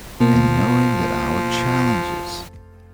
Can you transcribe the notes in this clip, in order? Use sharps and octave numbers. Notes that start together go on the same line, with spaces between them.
B2 F3 A#3